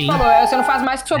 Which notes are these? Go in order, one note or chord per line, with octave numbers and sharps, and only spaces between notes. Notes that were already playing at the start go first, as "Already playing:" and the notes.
Already playing: G4
G#4 G5 A5
D4